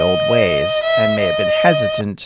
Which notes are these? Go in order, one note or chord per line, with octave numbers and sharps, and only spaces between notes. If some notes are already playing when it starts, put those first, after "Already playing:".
Already playing: D#5
E5
D#5